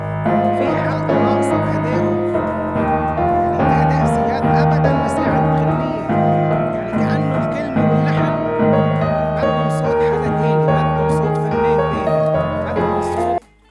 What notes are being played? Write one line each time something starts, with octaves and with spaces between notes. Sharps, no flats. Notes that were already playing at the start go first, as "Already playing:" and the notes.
Already playing: G#1
G#2 F3 F4
C#4
G#1 D#4
G#2 F3 C#4
G#1 D#4
G#2 F3
F1 D#4
D#2 D#3
F1 F4
D#2 D#3 C#4
F1 A#3
D#2 D#3 A#3
F1 C#4
D#4
D#2 D#3 C#4
A#1 D#4
G#2 D#3 F4
A#1
G#2 D#3
A#1
G#2 D#3
A#1 D#4
A#4
G#2 D#3
C#5
D#2 D#5
D#3 C#5
D#2 A#4
G#4
D#3
A#4
D#2 C#5
A#4
D#3
G#4
D#2 A#4
C#5
D#3
D#5
F1 C#5
F2 F3 G#4
F4